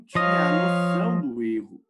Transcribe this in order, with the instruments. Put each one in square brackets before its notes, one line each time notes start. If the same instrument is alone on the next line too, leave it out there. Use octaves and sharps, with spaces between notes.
[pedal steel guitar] F3 D#5 [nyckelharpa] C#5 F5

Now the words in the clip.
tinha a noção do erro,